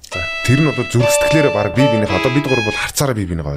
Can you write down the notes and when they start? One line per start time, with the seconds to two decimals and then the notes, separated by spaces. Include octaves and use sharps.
0.11 E5
0.99 D5 A5
1.75 A4 D5
2.08 E4 G#4
2.47 G#5